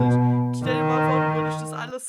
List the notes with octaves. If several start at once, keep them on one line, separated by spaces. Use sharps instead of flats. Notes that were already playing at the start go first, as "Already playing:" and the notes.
Already playing: B2
D#3